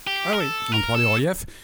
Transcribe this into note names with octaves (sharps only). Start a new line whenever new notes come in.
G4
A#4
A4
A#4
A4